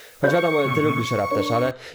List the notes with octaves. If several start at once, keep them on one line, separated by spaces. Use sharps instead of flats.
C#5 C#6
D4 A#4 C#5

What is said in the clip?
Choć wiadomo, ty mhm. lubisz rap też, ale